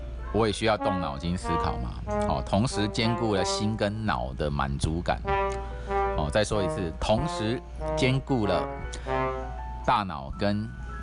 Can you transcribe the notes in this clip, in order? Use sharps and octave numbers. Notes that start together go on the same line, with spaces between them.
C#4
A#3
G#3
G3
F3
G3
G3
G3
D#3
F3
D#3
C#3
C3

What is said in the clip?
我也需要动脑筋思考嘛。好，同时兼顾了心跟脑的满足感。好，再说一次，同时兼顾了大脑跟